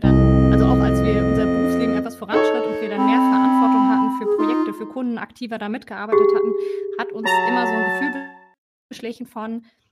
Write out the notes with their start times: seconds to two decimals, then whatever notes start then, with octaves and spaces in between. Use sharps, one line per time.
0.04 C2 F2 D#5
2.32 D#4 A4 C#5
2.98 C4 B5
4.24 G#4
4.38 D#4 F4
6.12 G4 G#4
7.26 F#3 A5 A#5